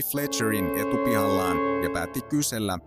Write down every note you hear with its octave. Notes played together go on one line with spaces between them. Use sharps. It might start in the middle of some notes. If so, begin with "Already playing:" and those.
C#4 G#4 A4 C5 C#5